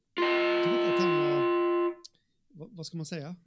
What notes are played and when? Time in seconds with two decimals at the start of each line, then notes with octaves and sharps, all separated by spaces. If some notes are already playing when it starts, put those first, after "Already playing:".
0.18 F4 D#5